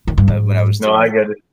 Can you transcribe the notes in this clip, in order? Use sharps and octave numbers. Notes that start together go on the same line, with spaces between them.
D#3
G2
G#2